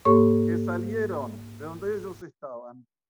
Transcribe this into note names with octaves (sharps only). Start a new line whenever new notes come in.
G#2 A#3 G4 A4 C#5 C#6